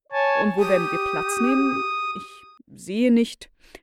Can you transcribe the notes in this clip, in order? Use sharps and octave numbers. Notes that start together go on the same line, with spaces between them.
C#5 G#5 A5
G4 D#6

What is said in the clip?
Und wo werden wir Platz nehmen? Ich sehe nicht.